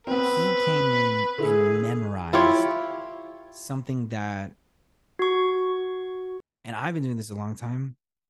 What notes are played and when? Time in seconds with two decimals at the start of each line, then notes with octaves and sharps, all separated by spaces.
0.07 B3 C4 B4
1.38 D3 E4 G#4
2.33 E4 F4 G4 C#5
5.19 F#4 C#6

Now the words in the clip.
he came in and memorized something that, and I've been doing this a long time.